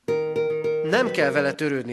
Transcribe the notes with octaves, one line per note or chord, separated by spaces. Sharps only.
D#3 A#4
A#4
D#3
A#4
F#3 A#4
B4
A#4
F#3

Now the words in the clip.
Nem kell vele törődni